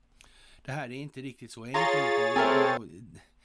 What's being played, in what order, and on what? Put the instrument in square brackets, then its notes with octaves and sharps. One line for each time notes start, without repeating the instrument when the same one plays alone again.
[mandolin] F4 A#5 [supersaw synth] G#4 C#5 A6
[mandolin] A3 A#4 G#5 [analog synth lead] C4